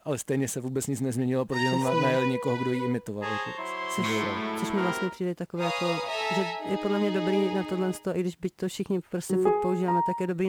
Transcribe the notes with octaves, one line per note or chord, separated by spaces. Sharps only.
A#5
B4
B4
G#4 C5 C#5 A5 A#5
F#3 E4 C6
A2
G#3 A3
C4 G4 A#4
B4 C#5 F5 G#5 A#5 D#6
A4 E5 G#5 A#5
D#4 G#4
F#3
G#4
A#5